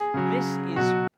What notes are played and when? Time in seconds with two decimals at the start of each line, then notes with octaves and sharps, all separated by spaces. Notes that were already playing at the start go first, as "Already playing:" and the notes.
Already playing: G#4
0.14 C#3 F#3
0.76 B2 F#3 F#4